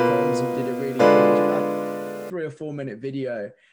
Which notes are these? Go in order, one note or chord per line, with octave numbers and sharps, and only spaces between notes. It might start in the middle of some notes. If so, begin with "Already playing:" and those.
Already playing: B2 A#3 F4 B4
D3 G#3 D4 F4 B4